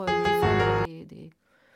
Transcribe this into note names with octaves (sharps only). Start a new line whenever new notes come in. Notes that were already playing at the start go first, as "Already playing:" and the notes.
F3 G#4
G#4
G#1 F#4
A#4